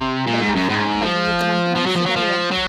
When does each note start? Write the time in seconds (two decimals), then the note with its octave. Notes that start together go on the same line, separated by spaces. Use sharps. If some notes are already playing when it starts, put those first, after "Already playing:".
Already playing: C3
0.27 A#2
0.41 G#2
0.55 F#2
0.69 G#2
1.02 F3
1.76 F3
1.86 F#3
1.96 F3
2.06 F#3
2.16 F3
2.51 F#3